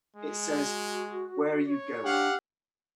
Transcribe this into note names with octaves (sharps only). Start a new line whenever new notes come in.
G#3
F#4
C#5
D4 G4 F5 F#5